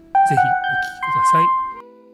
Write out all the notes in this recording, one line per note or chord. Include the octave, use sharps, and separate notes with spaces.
G5
F#5
G6
C6